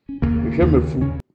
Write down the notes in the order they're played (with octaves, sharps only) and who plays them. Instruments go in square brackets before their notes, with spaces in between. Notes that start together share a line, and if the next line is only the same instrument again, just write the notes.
[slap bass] C#4
D#2 C#3 A#3
D#2 C#3
C#3 C#4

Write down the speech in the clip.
mi hwɛ mɛfu